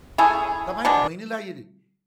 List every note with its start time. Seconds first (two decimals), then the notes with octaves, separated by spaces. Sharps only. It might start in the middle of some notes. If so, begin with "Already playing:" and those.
0.18 A3 C#4 E4 G#4
0.85 B2 G#3 D4